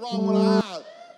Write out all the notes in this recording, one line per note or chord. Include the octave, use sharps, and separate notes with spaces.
G3 A3